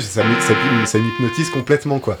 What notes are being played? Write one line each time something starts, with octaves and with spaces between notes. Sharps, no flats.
D3 F#3 C4 F4 A#4
F4